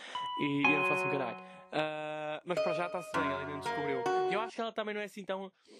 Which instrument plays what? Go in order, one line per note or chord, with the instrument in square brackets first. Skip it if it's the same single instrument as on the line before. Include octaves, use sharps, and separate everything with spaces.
[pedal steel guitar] B5
[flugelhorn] F#3 [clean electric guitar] G#5 [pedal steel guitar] C6
[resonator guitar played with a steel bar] D#5
F#2
A#3
F#4